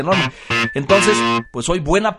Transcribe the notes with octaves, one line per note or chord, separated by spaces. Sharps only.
C3
A#2
A#2